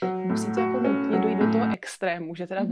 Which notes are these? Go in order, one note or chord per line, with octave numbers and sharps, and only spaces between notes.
F#3
A2
F#4
C#4
F#3
A2